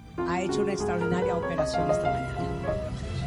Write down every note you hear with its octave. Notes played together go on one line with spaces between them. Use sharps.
F2 F4
C#3 G#3 F#4
G#2 G#4
A#4
F#3
B4
F2 C#5
D#5
F3 G#3 F5
D#5
D#2 F5
C#3 F3 G#3 F5
C#5
D#5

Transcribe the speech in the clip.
ha hecho una extraordinaria operación esta mañana.